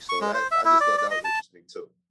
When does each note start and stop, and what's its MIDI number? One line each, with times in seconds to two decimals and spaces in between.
0.09 0.19 85
0.21 0.32 56
0.34 0.47 72
0.51 0.61 76
0.65 0.78 64
0.81 0.97 74
0.98 1.07 74
1.11 1.19 75
1.24 1.39 81